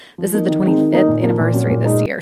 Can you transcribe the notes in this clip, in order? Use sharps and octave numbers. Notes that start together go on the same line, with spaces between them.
F3
A#3 D#4
D#3
G#3 C4 D#4
D#3
A#3 D#4
A#2
F3 A#3
A#2
F#3 C#4
A#2
G#3 D#4